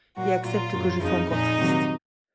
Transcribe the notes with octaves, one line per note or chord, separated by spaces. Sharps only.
A#2 F#3 A#3 F#4
A#2 F#3 A#3 F4
F#2 C#3 F#3 A#3
F2 C#3 F3 D#4
A#2 F3 G#3 D#4
C3 D#3 F#3 A#3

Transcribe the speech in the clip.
et accepte que je sois encore triste.